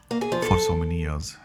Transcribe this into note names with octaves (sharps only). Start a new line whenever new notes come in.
A#3
G#4
F3
A4